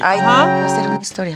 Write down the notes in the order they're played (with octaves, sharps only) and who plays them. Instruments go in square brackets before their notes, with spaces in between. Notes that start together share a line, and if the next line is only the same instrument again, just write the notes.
[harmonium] C#3 F#3 G5 A#5